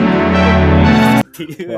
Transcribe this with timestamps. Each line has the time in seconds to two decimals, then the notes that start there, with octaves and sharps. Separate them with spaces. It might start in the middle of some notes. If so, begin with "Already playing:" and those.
Already playing: E2 D3 F#3 A3
0.33 E5 G5
0.83 B2 A3 C#4 F#5 A5